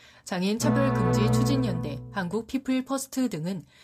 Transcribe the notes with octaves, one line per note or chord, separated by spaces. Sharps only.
B1 A3 B3